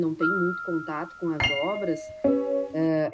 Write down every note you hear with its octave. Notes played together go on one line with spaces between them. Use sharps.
E6 F6
C7 F7
D#5
C#4 G4 B4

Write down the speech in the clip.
não tem muito contato com as obras, uh,